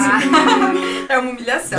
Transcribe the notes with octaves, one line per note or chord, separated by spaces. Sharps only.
F#3 C#4